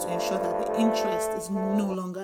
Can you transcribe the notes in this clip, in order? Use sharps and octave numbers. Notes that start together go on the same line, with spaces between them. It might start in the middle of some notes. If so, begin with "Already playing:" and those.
Already playing: G2 F3
A3
A3
A3
G2 F3 A3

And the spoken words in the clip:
to ensure that the interest is no longer